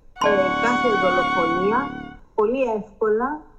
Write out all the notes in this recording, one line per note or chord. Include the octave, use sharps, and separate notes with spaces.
D1 D5 F#5 A5 C6 C#6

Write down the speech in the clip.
ε, κάθε δολοφονία πολύ εύκολα